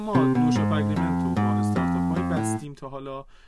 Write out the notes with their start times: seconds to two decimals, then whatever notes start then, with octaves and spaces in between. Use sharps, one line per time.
0.15 C3
0.35 B2
0.56 G#2
0.96 F2
1.37 G#2
1.76 F2
2.16 F2
2.37 A2